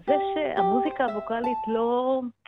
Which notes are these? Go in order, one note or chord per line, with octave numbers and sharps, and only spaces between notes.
G4
G4
C5
E5
A5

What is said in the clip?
זה שהמוזיקה הווקאלית לא...